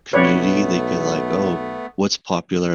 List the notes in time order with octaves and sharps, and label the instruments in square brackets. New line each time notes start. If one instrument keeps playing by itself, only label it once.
[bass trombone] B1 [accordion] A3 B3 [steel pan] B4 C#5 D5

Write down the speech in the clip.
community they could like oh what's popular